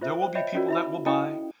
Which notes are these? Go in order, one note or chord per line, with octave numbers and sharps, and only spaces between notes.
F4 C5 E5
C5
C#5 D#5 E5 G5 B5
C#4 F4 F#4 A#4 D5
E4 E5 B5
C#4 E4 A4 D#5 F5 G5